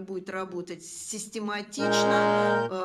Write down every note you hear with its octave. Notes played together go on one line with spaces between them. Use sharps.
A#2 G#3 A#4 G6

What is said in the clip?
будет работать систематично, э,